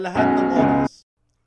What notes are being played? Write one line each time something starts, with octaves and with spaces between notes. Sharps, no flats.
B1 B2 G#3 C#4 F#4
C#2 C#3 G#3 B3